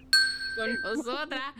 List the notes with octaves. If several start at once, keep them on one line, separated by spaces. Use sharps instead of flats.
G6